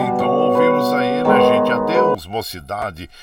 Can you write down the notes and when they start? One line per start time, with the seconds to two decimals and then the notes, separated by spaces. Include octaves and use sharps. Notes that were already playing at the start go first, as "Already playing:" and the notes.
Already playing: B2 G3 B3
0.20 C#5
0.55 B4
1.25 D#3 G#3 B3
1.94 B4